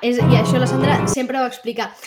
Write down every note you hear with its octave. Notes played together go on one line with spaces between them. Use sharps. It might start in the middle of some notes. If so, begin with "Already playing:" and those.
F2 C#3 F3 C4 D#4 E4
C3 F#3 C4 C#4
D#3
F4 G4 G#4
A1 F3 A#3 D7
F#3 G3 D4 E4 G#4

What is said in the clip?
És, I això la Sandra sempre ho explica.